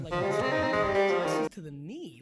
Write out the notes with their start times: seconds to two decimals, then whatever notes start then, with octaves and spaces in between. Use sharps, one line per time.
0.11 F3
0.21 G3
0.32 G#3
0.41 C4
0.52 D#4
0.63 C4
0.73 G#3
0.84 G3
0.95 G3
1.10 F3
1.25 D#3